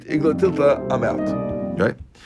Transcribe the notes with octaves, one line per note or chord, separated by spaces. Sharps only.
D#3 G3
F2
C3 D#3 A4
D2 C5
C3 G3
D#2
D#3 G3
D#5
C2 D5
A#2 G3
F2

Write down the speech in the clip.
Igla tilta, I'm out. Right?